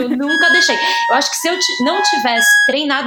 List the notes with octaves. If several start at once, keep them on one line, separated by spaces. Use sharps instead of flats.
G#6
A#5
B5
G#5
G#6